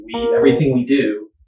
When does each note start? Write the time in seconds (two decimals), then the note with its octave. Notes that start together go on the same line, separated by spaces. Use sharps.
0.14 A#3 A#4
0.42 B2